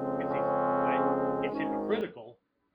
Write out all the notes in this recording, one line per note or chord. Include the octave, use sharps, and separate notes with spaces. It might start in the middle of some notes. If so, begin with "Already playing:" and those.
Already playing: F2 C#3 G#3 C4
C#4
G#1 G#2 D#3 C#4